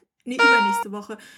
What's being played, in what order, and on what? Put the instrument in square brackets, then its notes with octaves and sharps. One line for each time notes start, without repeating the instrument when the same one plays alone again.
[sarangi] A#4